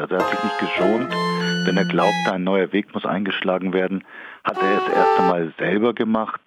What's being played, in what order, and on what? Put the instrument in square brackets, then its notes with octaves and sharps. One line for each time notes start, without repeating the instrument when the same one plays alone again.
[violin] G#4 F5 [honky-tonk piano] C5 A5 D#6
[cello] F4 [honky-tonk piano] D#5 E5
[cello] F3 [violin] A4 C6 [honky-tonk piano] A6
[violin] F#6
G#5 B6
[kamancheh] F#4
G4 A4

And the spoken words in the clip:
Also er hat sich nicht geschont. Wenn er glaubte, ein neuer Weg muss eingeschlagen werden, hat er es erst einmal selber gemacht.